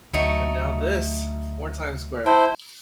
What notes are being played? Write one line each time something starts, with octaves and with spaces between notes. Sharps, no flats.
D2 F#3 A3 D#4
E4 C5 G5 A5